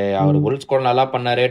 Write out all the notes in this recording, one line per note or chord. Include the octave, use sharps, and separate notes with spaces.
D3